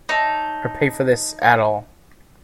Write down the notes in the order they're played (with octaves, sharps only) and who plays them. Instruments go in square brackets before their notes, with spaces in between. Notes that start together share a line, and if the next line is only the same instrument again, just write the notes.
[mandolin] D#4 [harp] C#5 E5 A5